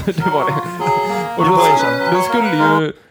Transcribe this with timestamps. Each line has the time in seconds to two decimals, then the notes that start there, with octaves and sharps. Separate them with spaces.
0.19 F#3 A#4
0.40 F#4
0.50 F4
0.79 F#3 G#4
1.09 A#3
1.39 F#3 F#4
1.58 G#4
1.69 C#4
1.79 B4
1.98 F#3 B4
2.14 C#5
2.28 A#3 A#4
2.44 B4
2.59 G#3 A#4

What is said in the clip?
det var det. Och Det då, sk- då skulle ju